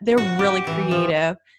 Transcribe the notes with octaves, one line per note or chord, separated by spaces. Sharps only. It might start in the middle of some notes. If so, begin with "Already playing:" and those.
F#4
G4
E3
F3